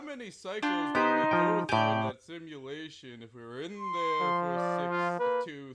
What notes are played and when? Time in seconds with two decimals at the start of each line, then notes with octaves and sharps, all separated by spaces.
0.62 D4 F4 G4
0.95 B3 D#4 G4 B4 C5
1.31 F3 G5
1.69 A2 G4 D5 G#5
3.77 C6
4.21 F3
4.56 D5
4.90 F4
5.19 A#3 B4